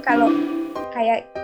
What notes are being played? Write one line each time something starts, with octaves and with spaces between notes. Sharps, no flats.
D4
E4